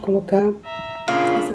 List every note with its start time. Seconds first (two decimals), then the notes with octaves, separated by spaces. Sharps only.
0.65 E5 A#5
1.08 A#2 C#3 D4 F5 B5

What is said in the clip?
colocar essa